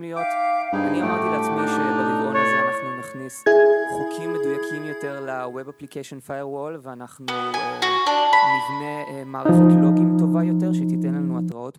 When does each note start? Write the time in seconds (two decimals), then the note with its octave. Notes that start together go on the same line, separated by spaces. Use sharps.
0.16 D#4 E5 F5 G5 D6
0.72 G2 D#4 E4 G#4 C5
1.02 A2 A3 F#4 G4 G5 D6
1.57 D4 D#4
2.34 C#5 D5
3.46 E4 G#4 G#6
7.28 B3
7.54 G#5
7.82 F#4
8.06 D4
8.33 B5
9.45 F3 D#4